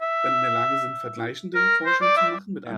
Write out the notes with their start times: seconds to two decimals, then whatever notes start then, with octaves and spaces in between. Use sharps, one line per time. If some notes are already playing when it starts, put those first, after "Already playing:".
0.01 E5
1.55 A#4
1.86 C5
2.01 D5
2.17 E5